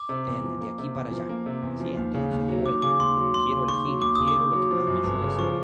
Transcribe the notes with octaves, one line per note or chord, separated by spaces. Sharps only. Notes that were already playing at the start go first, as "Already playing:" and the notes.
Already playing: D6
C3
E2
F3
A#3
C3
E2
F3
A#3
C3
E2
F3
D#2
C#3
D#2
F#3
D#2 D6
C#3 D6
D#2 C6
F#3
D#2 C6
C#3
D#2 C#6
F#3
D#2 D6
C#3 D#6
D6
D#2
F#3
F3
F#2
G1
C#3
F3 C#6